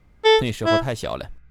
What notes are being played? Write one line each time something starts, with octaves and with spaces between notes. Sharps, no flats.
A4
E4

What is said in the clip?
那时候太小了，